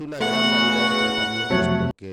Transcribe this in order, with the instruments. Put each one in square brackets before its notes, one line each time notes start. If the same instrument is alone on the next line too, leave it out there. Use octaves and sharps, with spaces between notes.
[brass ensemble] E2 C#3 F#4 [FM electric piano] A3 [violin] F#5
[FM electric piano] F2 C3 [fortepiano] F#3 A3 C#5